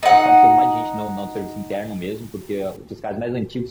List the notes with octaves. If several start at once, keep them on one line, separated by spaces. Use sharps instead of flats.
D#4 F#5